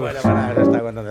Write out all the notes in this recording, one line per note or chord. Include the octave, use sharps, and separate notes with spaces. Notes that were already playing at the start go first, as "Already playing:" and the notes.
A1
A2 E3 G3 C#4